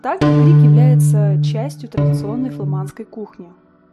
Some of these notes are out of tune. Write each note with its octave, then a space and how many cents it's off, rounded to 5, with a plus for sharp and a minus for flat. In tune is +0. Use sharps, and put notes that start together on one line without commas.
D3 +10
D3 -25